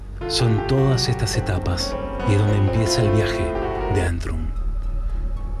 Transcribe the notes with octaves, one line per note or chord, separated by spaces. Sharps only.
D3 F4
G4
A3
G4
F#3 F#4
G2
D#3 C4
A#3
C#4
G3 C4
G2 B3
F3 C4
C4
A2
F4
A3
A2
G4
C3 F#4
A#4
G#3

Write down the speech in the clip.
son todas estas etapas y es donde empieza el viaje de Antrum.